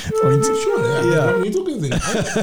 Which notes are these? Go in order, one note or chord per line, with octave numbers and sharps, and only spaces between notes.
A4
A4
A#4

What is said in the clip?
Und Schon, ja. Ja. Ich habe nie so gesehen.